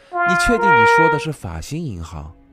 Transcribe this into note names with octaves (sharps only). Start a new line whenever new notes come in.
F4
A#4